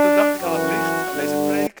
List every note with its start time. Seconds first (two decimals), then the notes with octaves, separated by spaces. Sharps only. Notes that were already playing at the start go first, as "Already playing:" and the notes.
Already playing: D4
0.40 F#2 E3 F#4
1.14 G2 D3